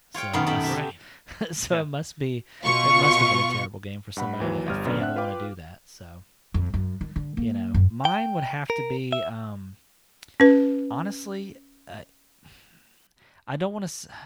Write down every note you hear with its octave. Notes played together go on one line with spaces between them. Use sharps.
F4 C#5 F5 G5
F#2 B2 D#3 B3 F5
F#2 A4 G5 A5 B5
G4 E5
B2 F4 C#6
G2 F#5 B5
D#2 E3 F#3
G1 G3 F6
G#1 F#2 D3 B4 D5
C4 D4 E5 F#5 F#6
F4 B4 F5 G5 D6
F2
F#2
D#3
D3
A#3
F#2
G5
A#4
E5
C#4 B4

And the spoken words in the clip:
So it must, Right. so Yeah. it must be, it must have been a terrible game for somebody, to, a fan to want to do that. So, you know, mine would have to be, um, honestly, uh, I don't want to.